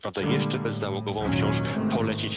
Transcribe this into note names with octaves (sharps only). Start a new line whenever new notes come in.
A#2 D3 G3 G#3 A#3
A2
G#1 D#2 A#2 D#3 F#3 C#4
G#1 G#2 C3 D#3 A3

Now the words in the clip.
prawda jeszcze bezzałogową, wciąż polecieć